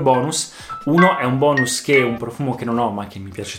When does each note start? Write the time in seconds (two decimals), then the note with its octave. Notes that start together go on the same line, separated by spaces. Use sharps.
0.14 G6
0.69 E6
0.98 F5 C#6 E6 G6 B6
1.57 A#6
1.93 G4 D5 D#5 C#7